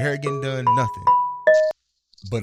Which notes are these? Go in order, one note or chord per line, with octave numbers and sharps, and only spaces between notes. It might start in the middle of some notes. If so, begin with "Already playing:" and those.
Already playing: E5
G#4
B5
B5
D#5